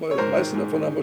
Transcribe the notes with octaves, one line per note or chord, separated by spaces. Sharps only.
C#5
G#2 A#4 C5
D#3
G#2
D#3